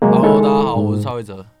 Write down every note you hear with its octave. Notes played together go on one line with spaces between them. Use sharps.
C3 F#3 G#3 A#3
D#3 G#3 E4 A4
G#2